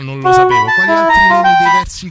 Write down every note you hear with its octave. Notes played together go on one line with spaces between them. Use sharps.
F#4
B5
A5
E4
A#5
F4
G5
B5